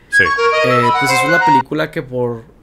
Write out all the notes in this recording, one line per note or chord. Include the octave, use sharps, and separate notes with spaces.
G#6
C#6
A#4
D#5
E6
B5
F#5
C5
F#6
A#5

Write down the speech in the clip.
Sí eh, pues es una película que por